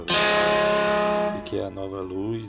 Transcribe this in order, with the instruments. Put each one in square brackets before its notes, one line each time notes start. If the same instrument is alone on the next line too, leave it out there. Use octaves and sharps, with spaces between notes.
[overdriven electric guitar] F3 G#3